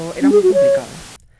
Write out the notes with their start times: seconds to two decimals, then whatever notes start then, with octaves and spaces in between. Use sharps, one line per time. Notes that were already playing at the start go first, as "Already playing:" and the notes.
0.21 C#4
0.32 G#4
0.43 F#4
0.54 C#5